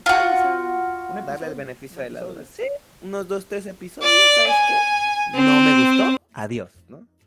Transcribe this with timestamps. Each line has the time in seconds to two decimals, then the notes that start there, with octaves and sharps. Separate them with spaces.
0.06 F4 F#4
4.03 D5
4.48 G#5
5.35 C4